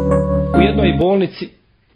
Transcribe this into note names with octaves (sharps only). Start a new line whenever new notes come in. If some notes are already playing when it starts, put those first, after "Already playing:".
Already playing: D2 D3 F#3 C#4 B4 C#5
C#5
D2 D3 G#3 C#4 F5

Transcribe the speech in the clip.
u jednoj bolnici